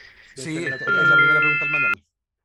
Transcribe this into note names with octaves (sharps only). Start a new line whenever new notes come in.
A6
F6
F6
C7
E7
D#7